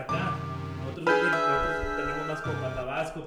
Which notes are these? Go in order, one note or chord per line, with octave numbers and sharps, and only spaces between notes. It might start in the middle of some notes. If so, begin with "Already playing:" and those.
F#2 C3 D#3 D6
D4 G#4 B4 E6 F6 G6 B6
E5
G2 C3 D6